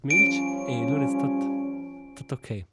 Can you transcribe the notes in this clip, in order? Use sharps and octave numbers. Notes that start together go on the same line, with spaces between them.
F3 G3 C#4 D7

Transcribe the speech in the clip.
milch. E allora è tutto tutto ok.